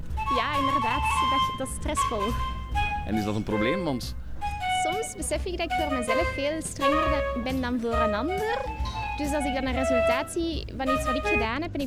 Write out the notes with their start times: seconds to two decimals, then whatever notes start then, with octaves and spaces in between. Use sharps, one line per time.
0.17 A5
0.26 C#6
0.36 C6
0.54 C#6
0.61 C6
0.70 C#6
0.82 A5
0.91 C6
1.03 A5
1.11 C#6
1.16 C6
1.97 C#6
2.02 C6
2.20 C6
2.38 C6
2.75 G#5
3.13 F#5
3.50 C5
4.42 G#5
4.61 F#5
5.70 F#5
5.90 D#5
6.08 C5
6.81 C#5
6.92 D#5
7.03 C#5
7.92 D#5
8.28 F#5
8.48 G#5
8.66 A5
8.84 C6
8.93 A5
9.03 G#5
9.28 G#5
9.40 F#5
9.73 F#5
9.76 E5
10.87 D#5
11.06 D#5
11.24 G#4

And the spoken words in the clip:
Ja, inderdaad. Dat, dat is stressvol. En is dat een probleem? Want soms besef ik dat ik voor mezelf veel strenger ben dan voor een ander. Dus als ik dan een resultaat zie van iets wat ik gedaan heb en ik